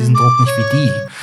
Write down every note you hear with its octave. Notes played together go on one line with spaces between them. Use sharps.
D6
C#5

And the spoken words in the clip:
diesen Druck nicht wie die.